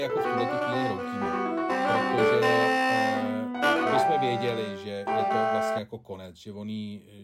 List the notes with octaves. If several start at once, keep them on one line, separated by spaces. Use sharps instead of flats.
B4
A4
G4
B3 F#4
C4
D4
D4
C4
B3
G3 G4
F#4
E4
F#4
G3 C4 G4
D4
C4 F#4
G4
A3 D4 A4
C4
B3 B4
F#5
D4 E4 E5
B3 F#4 F#5
A3
A5
G3 G4 G5
A3 G4 G5
G3
A3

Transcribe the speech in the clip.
jako v tuhle tu chvíli hroutíme. Protože e, bychom věděli, že je to vlastně jako konec, že on jí,